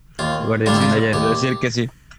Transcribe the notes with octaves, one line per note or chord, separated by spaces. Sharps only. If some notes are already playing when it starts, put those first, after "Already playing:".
D#2 F4
D3 G3 D4 F4
G4
F4
D#2 G4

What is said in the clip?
Gordy sí, decir que sí.